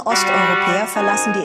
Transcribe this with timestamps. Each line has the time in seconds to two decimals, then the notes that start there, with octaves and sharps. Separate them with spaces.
0.11 G3 F#4
0.96 F#2 C4 D#4 F#4 G#5